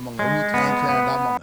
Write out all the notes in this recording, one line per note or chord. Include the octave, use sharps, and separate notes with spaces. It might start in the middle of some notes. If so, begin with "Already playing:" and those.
G#3
B3
B3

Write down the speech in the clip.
mange. Wu-Tang Clan, det er mange.